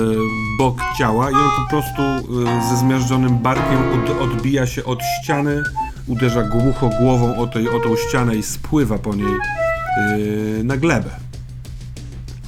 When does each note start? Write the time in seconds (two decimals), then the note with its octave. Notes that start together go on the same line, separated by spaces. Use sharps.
0.18 C#6
0.80 F#4 C6
0.95 A5
1.33 G#4 D6 D#6
1.67 G5
1.96 F4
2.46 F2 C4 G5 A#5
3.55 G#2 D#3 E3 C#4 F4 A4 E5
4.96 F5
5.28 G#5
5.46 F#6
5.76 A5
6.16 E5
7.65 A#4
9.21 F#4
9.40 G#5
9.56 E5
9.86 F#5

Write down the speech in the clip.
bok ciała i on po prostu ze zmiażdżonym barkiem od, odbija się od ściany, uderza głucho głową o, tej, o tą ścianę i spływa po niej na glebę.